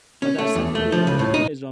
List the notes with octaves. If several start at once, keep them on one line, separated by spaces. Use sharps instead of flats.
C#4
A3
E2
A3
F3
C#2
A2
D#4